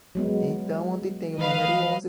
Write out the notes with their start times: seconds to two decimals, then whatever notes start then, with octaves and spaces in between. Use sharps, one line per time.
0.15 F#3 G#3 B3
1.38 E3 B4 D#5 F5